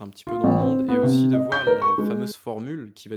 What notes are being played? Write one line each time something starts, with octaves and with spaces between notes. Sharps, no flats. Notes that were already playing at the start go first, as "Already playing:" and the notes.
F4
A1
C4
B3
C3
D#5
G6
A#4
C#6
G#3